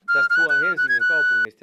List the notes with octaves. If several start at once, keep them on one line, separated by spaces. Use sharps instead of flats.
F6
F6
F#6
F#6
F6
F#6
G#6
F#6